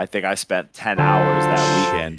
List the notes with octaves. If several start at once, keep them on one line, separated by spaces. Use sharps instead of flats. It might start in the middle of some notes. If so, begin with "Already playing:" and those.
D3 F#3 F4 A4 C5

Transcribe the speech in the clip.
I think I spent ten hours that weekend